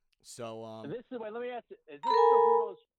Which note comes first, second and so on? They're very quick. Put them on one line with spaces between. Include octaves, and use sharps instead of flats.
A#5 B5 A4 A#4 G#5